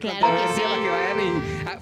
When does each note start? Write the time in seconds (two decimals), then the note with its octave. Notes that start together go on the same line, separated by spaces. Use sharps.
0.23 F3 A#3 A4 C5 A#5
0.62 G4